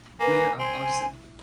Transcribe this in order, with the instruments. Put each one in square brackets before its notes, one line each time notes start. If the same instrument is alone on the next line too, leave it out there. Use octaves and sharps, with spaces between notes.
[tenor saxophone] A#3 [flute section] B4 G#5
[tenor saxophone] C4 [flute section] G#5 C6